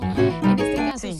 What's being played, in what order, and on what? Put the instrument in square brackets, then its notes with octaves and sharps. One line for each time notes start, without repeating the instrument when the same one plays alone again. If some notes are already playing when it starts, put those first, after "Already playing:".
[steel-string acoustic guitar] F#2
E2 A2 C3 C#4 F#4 C#5
E3
C3 G3 D#4
D#4 G#4 C#5
A3 D4 G5 G#5